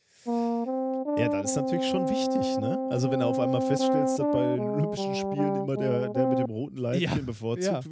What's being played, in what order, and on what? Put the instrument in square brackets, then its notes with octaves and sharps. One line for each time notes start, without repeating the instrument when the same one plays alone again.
[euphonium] A#3
C4
D4
C4
C4
C4
C4
D4
G#3
G3
G3
G#3
C4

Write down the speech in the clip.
Ja, das ist natürlich schon wichtig, ne? Also wenn du auf einmal feststellst, dass bei den Olympischen Spielen immer der, der mit dem roten Leibchen Ja, bevorzugt ja.